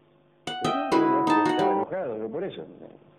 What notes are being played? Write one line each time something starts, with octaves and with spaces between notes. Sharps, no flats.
F#5
D#5 E5 G5
G#3 E4 F#4 B4
D#4 A5
F#4 F#5
G3